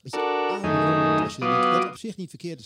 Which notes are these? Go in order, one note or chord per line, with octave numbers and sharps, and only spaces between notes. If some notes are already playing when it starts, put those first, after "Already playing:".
D4 F#4 A4 A#4
F#2 D#3 A3 D#4 G#4
F#3 B3 F4 D6 D#6